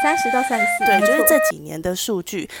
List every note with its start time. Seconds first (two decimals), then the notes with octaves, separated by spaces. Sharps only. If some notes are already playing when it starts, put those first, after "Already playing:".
Already playing: G5
0.52 G5
0.58 F5
0.80 G5
1.01 D#5